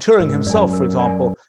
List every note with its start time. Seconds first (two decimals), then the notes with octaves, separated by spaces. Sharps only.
0.20 G#2 A#4
0.46 F#2 D5 G#5
0.73 A#4
0.99 D5 G#5